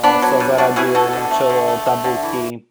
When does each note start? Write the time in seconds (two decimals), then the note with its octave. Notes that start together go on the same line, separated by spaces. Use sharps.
0.03 B3 D4
0.22 F#3
0.40 B2
0.58 B2 D4 F#4
0.76 B2 E4 G#4
0.95 B2 F#4 A4
1.13 D3
1.31 A3
1.49 D3
1.68 A3
1.86 A3
2.04 D3
2.23 E3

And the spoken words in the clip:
sa zaradil na čelo tabulky